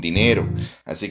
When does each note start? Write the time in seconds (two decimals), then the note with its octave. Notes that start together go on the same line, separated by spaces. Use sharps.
0.16 F#2
0.19 D3
0.22 F3
0.25 A#2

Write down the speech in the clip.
dinero. Así